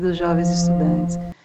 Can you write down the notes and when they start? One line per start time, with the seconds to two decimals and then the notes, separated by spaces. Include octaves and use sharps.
0.14 F3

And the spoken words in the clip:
dos jovens estudantes.